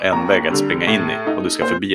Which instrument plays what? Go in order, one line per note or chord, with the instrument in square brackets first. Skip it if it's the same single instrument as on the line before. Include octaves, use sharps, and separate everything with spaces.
[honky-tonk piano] D#2 [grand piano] A#5
[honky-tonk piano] D3 G3
A2
A3 D#4
[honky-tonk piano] A#2 [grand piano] C5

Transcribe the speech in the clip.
en vägg att springa in i och du ska förbi